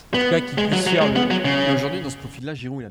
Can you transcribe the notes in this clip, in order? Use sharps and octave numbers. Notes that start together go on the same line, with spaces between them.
B3
G#3
F#3
F#3
G#3
B3
F#3
C#3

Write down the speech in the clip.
En tout cas, qu'il puisse faire le, Mais aujourd'hui, dans ce profil-là, Giroud, il a